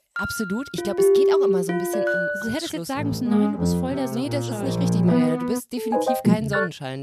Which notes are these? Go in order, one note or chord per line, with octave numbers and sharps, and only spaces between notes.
F6
F4
G4
F4
D5
F#6
A1
G#3
F2
C3
A#2
A#1
B3
A4
D#4 B4 C5 D#5 G#5
C5 D#5 G5
B2 F3 F#3 G#3 A#3
E2 C#3
A4 D5 C#6 F6 F#6 A6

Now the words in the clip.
absolut. Ich glaube, es geht auch immer so ein bisschen um. Du hättest Ausschluss. jetzt sagen müssen, nein, du bist voll der Nee, das ist Sonnenschein. nicht richtig, Mariana. Du bist definitiv kein Sonnenschein.